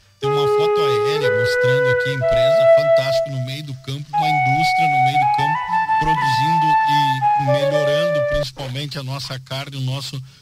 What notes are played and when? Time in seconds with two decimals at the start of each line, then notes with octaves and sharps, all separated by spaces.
0.22 G#4
1.15 A4
1.22 B4
2.21 E5
4.13 G#5
4.22 F#5
5.14 F#5
5.22 G#5
5.38 A5
5.55 B5
5.71 A5
5.88 A5
6.06 A5
6.16 B5
6.22 A5
7.21 G#5
7.47 D5
7.60 C#5
7.73 D5